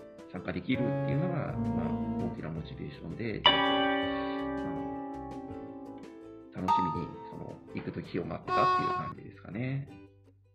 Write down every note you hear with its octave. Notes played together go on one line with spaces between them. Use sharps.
C#3 C#4
A1 A#3
C#4 G4 D5 B5
A5 A#5 D#6
F#4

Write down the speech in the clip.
参加できるっていうのが、まあ、大きなモチベーションで、ちょっと、まあ、楽しみに、その、行く時を待ってたっていう感じですかね。